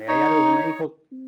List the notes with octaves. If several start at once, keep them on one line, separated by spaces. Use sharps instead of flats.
D#4 C#5